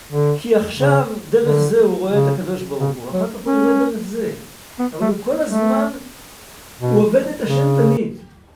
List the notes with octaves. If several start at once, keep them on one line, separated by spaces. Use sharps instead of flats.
D3
C#3
D3
C#3
C#3
F#3
C#4
B3
A3
A3
B2
C#3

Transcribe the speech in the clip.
כי עכשיו דרך זה הוא רואה את הקדוש ברוך הוא, אחר כך הוא יראה דרך זה. אבל הוא כל הזמן, הוא עובד את השם תמיד,